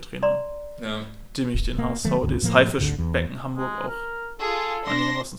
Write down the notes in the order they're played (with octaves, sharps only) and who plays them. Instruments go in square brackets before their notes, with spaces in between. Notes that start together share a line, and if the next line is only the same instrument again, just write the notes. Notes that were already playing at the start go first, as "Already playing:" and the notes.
[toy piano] D5 A#5 C6
[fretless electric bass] A#3
D#3 F#3 A3 B3
G#1 D2
A2 F3 A#3
G#1 D2 D3
E2
[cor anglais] G#3
A#4
[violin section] F4 G#4 [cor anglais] A4
[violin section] D4 C6 A#6